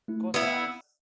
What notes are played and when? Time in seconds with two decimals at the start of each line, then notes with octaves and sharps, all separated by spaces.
0.08 A3 E4
0.34 B3 E4 F5